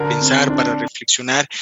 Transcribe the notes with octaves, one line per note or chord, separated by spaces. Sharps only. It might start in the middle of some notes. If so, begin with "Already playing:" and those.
Already playing: D3 D4 A#4
C4
D4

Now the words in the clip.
pensar, para reflexionar